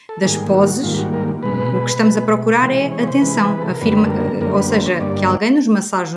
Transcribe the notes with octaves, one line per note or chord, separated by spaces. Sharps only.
A4
G#2 D#3 G3 A#3 G#4
F#4
G#2 D#3 G3 A#3 F4
F#4
A#4
B2 G#3 B4
B2 G#3
C3 E3 G#3 C5
C#5
C#5
C5
C3 E3 G#3 B4
A4
A#4
F#2 D3 G3 A#3 B4
A4
A#4
F#2 D3 G3 A#3 A#4
B4
C5
C#5
G2 D3 G3 A#3 D5